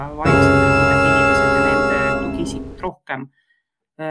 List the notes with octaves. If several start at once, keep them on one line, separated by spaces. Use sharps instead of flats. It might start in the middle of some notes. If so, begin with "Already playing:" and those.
C#2 F#2 C3 C#4 F5 E6